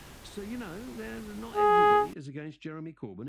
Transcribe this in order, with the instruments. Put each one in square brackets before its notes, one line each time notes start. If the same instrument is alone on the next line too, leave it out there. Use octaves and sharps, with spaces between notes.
[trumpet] G#4